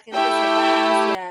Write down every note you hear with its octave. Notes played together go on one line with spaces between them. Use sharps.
A3 E4 G4 E5 G5